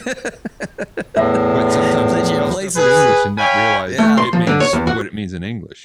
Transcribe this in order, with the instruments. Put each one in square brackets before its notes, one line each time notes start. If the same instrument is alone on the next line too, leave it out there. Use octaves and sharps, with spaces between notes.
[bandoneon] E2 A2 [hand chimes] E5
[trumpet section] G#4 B4
C#5 F5 G5 G#5 B5
[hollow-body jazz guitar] A3
C6
F3
D3
C#5
E2
F#4